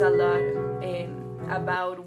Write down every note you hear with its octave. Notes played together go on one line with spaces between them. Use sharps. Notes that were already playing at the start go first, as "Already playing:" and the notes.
Already playing: C#2 B2 F#3 G#4
B4
B4
B1 B2 F#3
F#1 F#2 E3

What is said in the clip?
a lot um, about